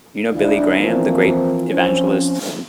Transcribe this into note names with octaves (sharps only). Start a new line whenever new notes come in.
D2 D4 E4 F4 D5
E3 F3 A#3 C4
F3 C4 C#4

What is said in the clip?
You know Billy Graham, the great evangelist,